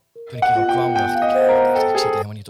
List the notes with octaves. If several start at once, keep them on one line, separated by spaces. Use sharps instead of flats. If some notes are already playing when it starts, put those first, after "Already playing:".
A#4
D#5
F#5
F4
G5
A#4
G5 G#5
F5
D#5
C5
A#4
F5
A4 G5
G#4 G5